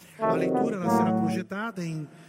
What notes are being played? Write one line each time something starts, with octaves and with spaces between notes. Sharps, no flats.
F2 C3 D#3 F#3 A3
B3
A2 F#3 A#3